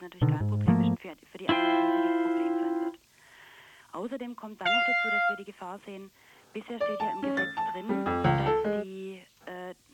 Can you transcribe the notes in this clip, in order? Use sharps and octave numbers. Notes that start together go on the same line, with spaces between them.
B2 D3 D#3
G#2
G#2 F3 A3 A#3
E4 F4 C5 G5
F5
D5
A5
C#4
A6
A5
G3
F2
C#2
A4
G#3